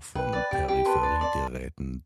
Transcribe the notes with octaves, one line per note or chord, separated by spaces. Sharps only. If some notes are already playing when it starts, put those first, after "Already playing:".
B4 G5 B5
D5
G4
G4
B4 A5 C6
D5
D5